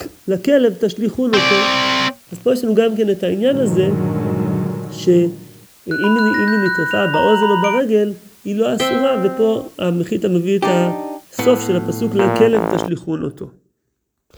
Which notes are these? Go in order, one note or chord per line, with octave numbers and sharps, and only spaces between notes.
C4 D5
G2 A#2 D3 D#3 F#3 G#3
F#6
B5
F#6
A#6
G6
F#6
F7
A#5
F#7
B5
D7
C4 E5 G5
D4 D#4 G4
A2 B3
A#2
A1